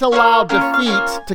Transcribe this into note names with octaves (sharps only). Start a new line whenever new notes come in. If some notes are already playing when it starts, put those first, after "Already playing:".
A#3 C#4 F4 C#5
A#3 C#4 F4 A#4
C#5
F5
A#3 C#4 F4 G#5